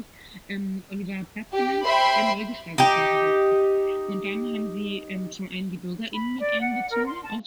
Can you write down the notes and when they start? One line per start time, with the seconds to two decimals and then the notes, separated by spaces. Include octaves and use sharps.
1.53 G4
1.86 C5 E5 G5 B5 C6
2.78 D#4 G4
6.14 B5
6.40 D5
6.60 F#5
6.91 A#4
7.06 C6
7.24 A5